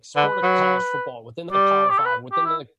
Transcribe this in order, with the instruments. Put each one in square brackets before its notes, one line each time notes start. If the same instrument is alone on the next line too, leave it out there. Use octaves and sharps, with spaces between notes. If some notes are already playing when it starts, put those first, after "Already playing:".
[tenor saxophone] D3 [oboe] B4
[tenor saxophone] F#3
[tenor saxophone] G3 [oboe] D5
[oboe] G4
A4
B4
G4
E4